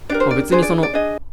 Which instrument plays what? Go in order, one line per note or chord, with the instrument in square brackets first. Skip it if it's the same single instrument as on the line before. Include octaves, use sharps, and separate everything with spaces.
[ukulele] D4 G4 A#4 D5
C5
D5
D4 G#4 C5
D5
D5
D4 G#4 D#5